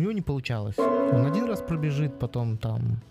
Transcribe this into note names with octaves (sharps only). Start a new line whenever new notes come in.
B3 C#4 E5 C6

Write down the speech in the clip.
него не получалось. Он один раз пробежит, потом там,